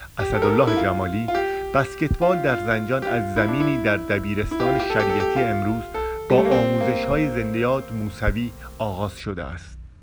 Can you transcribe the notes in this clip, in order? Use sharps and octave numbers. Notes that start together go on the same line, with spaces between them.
G4
A4
A#4
A4
E4
F4
F4
G4
F4
F4
G4
F4
E4
D4
E4
E4
G4
F4
G4
A4
G4
A4
G4
F4
A4
G3
A3
A#3
C4
A#3